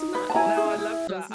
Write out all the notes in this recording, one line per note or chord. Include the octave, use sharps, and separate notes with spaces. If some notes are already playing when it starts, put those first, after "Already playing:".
Already playing: D#4
B4
A5
E4 G#5 A#5
G#4
E4